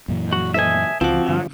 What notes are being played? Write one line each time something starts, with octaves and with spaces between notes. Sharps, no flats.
F#2 A#2 E3
F#4
A4 C5 D#5 E5 G#5
C#2 F3 C4 F#4 D6
G2 D3